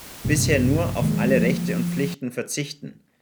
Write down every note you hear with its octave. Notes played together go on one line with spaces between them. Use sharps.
A#1 G2 C3
D#3 F3 G#3 A#3
F3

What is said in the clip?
bisher nur auf alle Rechte und Pflichten verzichten.